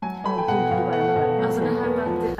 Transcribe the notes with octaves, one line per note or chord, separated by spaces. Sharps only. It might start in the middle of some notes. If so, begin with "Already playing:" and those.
F#3 G#5
A3 B5
G5
B2 F#5
B2 F5
A3 F#5
B2
F#3
E2
B3
F3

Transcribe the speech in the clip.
Åh gud, det blir bara ännu värre. Alltså Okej. det här med att det,